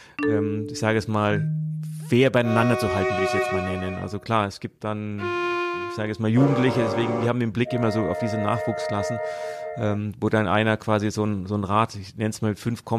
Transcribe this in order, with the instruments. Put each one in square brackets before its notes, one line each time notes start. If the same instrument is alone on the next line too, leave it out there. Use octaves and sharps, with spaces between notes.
[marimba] D4 A4
D#3
[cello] F#4 D#5
[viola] F4
[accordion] A#2 D3 F#3 G3 A#3 B3
[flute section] A4 A#4 D#5 F5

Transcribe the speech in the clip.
ähm, ich sage jetzt mal, fair beieinander zu halten, würde ich es jetzt mal nennen. Also klar, es gibt dann, ich sage jetzt mal Jugendliche, deswegen, wir haben den Blick immer so auf diese Nachwuchsklassen ähm, wo dann einer quasi so ein, so ein Rad, ich nenne es mal 5,